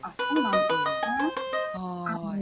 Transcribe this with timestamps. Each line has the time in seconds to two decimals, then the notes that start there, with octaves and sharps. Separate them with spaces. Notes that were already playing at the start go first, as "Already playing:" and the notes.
0.19 B4
0.36 B4
0.53 D#5
0.69 B4
0.86 D#5
1.03 G#5
1.19 C5
1.37 C5
1.53 D#5